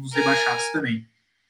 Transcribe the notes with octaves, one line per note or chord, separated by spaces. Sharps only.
A#4 G#5